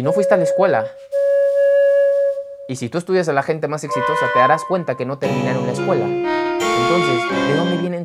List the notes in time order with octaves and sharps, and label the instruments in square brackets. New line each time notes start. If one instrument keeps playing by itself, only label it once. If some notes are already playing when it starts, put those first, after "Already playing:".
[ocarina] C#5
C#5
[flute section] B4 D5 C6
[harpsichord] G2 C#3 E3
[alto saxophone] F4
[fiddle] D#4
[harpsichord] A3 A#4 G5 [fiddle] F5 C#6
[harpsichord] G2 B2 [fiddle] C#4 C5 [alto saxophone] G4